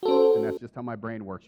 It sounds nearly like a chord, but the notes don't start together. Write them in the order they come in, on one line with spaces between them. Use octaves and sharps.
F#4 A4 C#4 C5